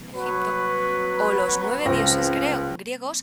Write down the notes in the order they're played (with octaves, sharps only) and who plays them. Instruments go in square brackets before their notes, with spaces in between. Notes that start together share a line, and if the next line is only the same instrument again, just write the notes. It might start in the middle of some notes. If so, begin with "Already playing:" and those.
[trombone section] F#3 [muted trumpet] B4
[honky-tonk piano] C#2 C5 A#6